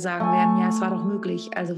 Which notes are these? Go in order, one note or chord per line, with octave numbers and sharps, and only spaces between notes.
A3 G#5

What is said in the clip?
sagen werden, ja, es war doch möglich. Also